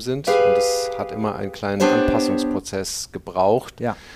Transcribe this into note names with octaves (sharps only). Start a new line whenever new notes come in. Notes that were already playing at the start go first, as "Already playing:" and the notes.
G4 G#4 B4 F5
B3 D4 G4 C5 C#5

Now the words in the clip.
sind. Und es hat immer einen kleinen Anpassungsprozess gebraucht, ja.